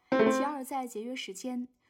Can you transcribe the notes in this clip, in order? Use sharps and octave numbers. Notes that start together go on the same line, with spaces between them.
C4
A3
C4